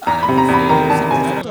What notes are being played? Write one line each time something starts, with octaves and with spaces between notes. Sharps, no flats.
E2 A#5
B5
C3
A#5
E2
B5
D#3 A#5
E2 A5
C3 G#5